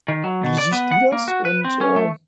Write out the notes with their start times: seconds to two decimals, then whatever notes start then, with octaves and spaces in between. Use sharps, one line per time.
0.08 D#3
0.24 F#3
0.43 B2
0.58 D5
0.72 B3
0.91 F#5
1.12 A#3
1.28 F#4
1.45 B4
1.64 C4
1.81 C#4
1.96 A3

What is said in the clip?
wie siehst du das? Und äh,